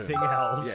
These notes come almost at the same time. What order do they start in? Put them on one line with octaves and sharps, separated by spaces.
G5 E6 D6 C5